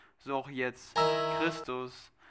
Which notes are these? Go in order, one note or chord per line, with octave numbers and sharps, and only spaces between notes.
D#3 E4 A#4 G#5 A#5 E6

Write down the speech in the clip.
so auch jetzt, Christus